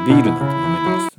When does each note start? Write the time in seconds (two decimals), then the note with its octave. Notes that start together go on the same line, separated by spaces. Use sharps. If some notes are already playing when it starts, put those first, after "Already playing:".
Already playing: E4
0.10 B2
0.25 B2
0.40 C#3 E4
0.64 E3
0.86 F#3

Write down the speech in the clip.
ビールなんて飲めないです。